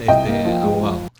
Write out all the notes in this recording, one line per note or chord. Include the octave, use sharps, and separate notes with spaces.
C2 D#5 G5
A#3
F3
G#3
F3